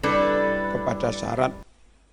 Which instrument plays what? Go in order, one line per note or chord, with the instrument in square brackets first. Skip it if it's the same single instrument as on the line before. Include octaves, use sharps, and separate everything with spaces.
[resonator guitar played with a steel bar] G3 D4 E4 A4 B4